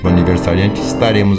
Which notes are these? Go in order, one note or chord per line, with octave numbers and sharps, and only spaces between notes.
F1 F2 C3 D#3 G3
F1 F2 C3 D#3 G3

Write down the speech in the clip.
para o aniversariante, estaremos